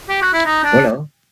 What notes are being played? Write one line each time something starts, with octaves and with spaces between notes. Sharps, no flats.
G4
F#4
E4
D#4
D4